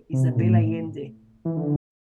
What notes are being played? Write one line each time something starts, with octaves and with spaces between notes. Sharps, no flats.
C3
B2
A2
E3
D3